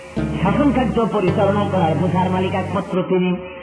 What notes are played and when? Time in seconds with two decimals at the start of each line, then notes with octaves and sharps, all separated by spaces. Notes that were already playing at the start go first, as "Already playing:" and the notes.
0.17 C#2 D#3 A3
1.27 G2 D3 F3 G3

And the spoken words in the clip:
শাসন কার্য পরিচালনা করার বোঝার মালিক একমাত্র তিনি।